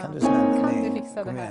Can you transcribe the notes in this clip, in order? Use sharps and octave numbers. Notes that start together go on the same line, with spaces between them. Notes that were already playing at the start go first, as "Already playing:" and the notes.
A#3 C4 D#4 C#5 G#5